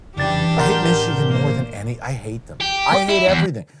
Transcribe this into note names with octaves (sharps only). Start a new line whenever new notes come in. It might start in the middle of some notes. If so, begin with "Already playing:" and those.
F2 C#3 E3 G3 D4 G4 A6
A1 A#4 F#5 A#5 C6 G6
A#3 C5
G4
E4
E2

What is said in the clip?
I hate Michigan more than any. I hate them. I hate everything.